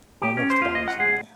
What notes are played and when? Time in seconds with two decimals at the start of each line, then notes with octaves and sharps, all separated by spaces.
0.22 G4
0.37 C#4
0.50 C5
0.62 F4
0.75 D#5
0.88 F#5
1.00 G#4